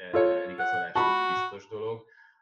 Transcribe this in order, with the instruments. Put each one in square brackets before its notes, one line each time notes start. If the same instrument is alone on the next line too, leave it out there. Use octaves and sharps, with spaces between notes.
[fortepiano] F4 A4 C#5
[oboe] F#5
[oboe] F#4 [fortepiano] A5 B5